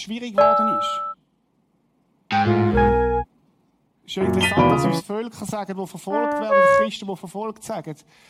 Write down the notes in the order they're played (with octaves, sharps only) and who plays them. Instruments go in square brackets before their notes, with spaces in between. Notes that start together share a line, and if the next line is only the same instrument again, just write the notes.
[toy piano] D5 G#5 [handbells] E6
[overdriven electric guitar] G#2 [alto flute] G5
[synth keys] A2 [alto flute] F4
[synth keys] B1 G#5 [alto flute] A#4
[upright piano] F#2 A#2
A6 B6 D#7 F7 G7
D#2 B2 E3 D5 B5 D7
C#3 F4 D#6
E3 C#4
[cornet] D4
C#5